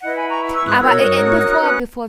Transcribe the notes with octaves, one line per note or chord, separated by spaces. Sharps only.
E4 B4 D#5 F#5
G#5 B5
A#5 C#6
C#6 E6
D#6 F#6
D#4 F#4 A#4 C#5 E6 G#6
D#6 F#6
C#4 F#4 B4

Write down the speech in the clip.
Ja, Aber äh, bevor, bevor